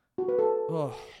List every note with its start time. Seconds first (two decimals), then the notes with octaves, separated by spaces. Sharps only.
0.18 F#4
0.28 B4
0.39 A4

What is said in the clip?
Oh,